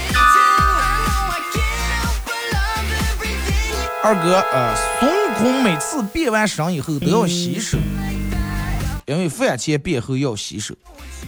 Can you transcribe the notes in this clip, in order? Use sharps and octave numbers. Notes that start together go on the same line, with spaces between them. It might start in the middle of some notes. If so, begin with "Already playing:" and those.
D6 D#6 F#6 A6
G#4 A4 B4 E5 F5 G#5
F3
G1 D3 D#3